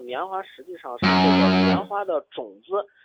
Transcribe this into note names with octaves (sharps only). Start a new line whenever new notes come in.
F#2